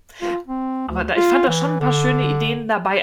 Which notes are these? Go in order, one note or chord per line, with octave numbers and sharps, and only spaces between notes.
F4
C4
D2
F4
E3
D3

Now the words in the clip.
Ja. Aber da, ich fand da schon ein paar schöne Ideen dabei.